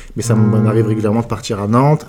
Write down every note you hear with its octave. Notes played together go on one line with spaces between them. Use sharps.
A#2